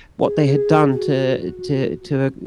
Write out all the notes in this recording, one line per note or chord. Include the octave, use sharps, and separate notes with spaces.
G#4
F#4